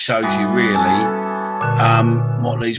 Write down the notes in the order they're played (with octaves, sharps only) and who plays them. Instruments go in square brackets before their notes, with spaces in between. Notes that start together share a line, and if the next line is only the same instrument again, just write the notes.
[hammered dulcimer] B2 E3 B3 [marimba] G3
[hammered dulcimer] C#4 A4 [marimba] G#5
[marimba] A#2 D3